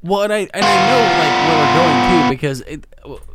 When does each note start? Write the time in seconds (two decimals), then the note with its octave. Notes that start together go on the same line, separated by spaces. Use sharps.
0.62 B3 F4